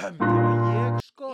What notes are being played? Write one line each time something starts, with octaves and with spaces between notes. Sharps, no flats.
G2 A#2 F4 C6 F#6 A#6